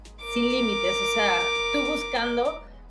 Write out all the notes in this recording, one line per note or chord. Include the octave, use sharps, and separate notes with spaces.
A#4 D6